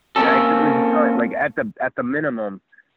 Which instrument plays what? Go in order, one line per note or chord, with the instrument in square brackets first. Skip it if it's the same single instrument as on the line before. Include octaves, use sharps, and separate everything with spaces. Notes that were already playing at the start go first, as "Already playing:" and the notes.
[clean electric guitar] A#3 C4 C#4 A4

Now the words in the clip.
And i was just telling like at the at the minimum